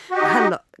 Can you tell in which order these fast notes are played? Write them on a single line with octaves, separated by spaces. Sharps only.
F#4 G4 D#5 D#4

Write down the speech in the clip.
هلأ